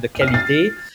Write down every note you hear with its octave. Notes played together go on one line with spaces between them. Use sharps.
D#7
F6
C7
A6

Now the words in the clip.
de qualité.